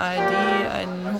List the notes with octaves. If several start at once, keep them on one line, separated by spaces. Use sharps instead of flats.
A#2 G4